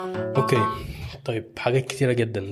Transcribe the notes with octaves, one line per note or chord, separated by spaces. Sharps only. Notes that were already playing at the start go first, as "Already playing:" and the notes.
Already playing: F#3
A2
A3
A3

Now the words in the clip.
أوكي. طيب حاجات كتيرة جدا.